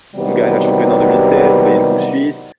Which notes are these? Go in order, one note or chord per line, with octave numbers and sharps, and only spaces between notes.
C3 D#3 E3 F#3 G3 B3